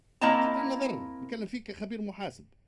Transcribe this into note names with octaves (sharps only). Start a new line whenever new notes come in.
A#3 C4 E4 D#5 A5 A#5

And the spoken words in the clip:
قطع النظر نتكلم فيك كخبير محاسب